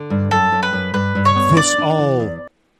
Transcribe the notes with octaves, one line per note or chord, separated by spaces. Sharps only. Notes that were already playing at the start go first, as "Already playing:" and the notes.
Already playing: D3
G2
F#2 A4
F#2
B4
F#2
G2 B4
G2
C#5
B3
D4 D5
D4
E3
E2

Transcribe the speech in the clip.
this all